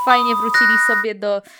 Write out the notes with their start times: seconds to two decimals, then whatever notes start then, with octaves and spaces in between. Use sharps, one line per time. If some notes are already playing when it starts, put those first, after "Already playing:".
Already playing: B5
0.10 D#6
0.54 F#6 A#6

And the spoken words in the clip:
fajnie wrócili sobie do